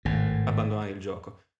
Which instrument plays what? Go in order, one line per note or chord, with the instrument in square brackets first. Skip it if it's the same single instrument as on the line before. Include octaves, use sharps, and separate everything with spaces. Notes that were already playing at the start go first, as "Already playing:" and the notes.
[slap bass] G#1 A2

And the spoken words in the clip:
abbandonare il gioco.